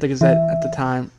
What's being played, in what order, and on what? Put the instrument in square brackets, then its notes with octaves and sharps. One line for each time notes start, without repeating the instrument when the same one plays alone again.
[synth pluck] E3 [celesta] E5